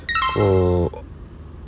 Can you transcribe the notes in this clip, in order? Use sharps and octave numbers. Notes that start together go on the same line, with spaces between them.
A#6
E6
C6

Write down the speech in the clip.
こ